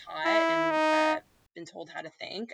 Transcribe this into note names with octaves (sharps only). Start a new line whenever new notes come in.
E4
D#4